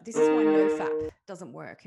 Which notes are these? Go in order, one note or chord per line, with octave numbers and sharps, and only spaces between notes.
D#3